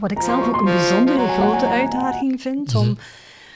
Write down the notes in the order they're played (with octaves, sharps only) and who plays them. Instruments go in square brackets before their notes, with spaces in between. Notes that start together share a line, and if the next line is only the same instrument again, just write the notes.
[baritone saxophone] F3 [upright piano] A#5
[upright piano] C6
C#6
C6
[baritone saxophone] F3
F3
[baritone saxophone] F#3 [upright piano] A#5
[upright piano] G#5
F#5
G#5
A#5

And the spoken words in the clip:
wat ik zelf ook een bijzondere grote uitdaging vind, om mhm.